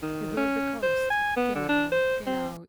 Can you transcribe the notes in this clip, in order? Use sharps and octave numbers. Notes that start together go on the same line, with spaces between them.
D#3
C#4
C5
G#5
B3
D3
D4
C5
C4